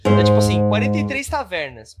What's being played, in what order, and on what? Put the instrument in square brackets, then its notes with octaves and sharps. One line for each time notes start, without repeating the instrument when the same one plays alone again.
[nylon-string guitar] G#2 C5